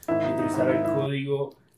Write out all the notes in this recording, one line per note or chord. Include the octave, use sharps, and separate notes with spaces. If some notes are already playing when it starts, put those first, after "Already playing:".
G#2 D#3 E4
D#4
D#4
G#2 D#3 E4
E4
E4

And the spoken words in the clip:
y utilizar el código